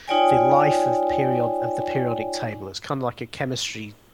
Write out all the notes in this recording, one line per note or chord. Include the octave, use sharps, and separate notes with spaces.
D#4 F4 C#5 D5 G5 G#5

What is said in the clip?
the life of period of the periodic table. It's kind of like a chemistry